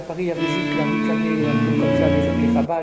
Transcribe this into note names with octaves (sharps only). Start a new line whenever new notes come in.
D3 D4 E4
A3
A#2 D3 A3
F2 C#4 E4
A#3